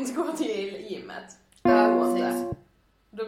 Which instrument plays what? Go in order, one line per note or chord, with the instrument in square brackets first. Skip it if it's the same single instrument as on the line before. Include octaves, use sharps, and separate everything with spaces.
[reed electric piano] B3 [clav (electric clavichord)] F4 C#5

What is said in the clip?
inte gå till gymmet. Det Ja, går inte. Då